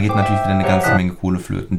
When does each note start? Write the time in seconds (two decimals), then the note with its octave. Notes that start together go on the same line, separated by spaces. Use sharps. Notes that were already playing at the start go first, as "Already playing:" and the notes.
0.09 C5 G5 D6
0.22 E5
0.63 G4 C5 C#5 F#5 A#5
0.83 E1 G2 A5 D#6 F#6 B6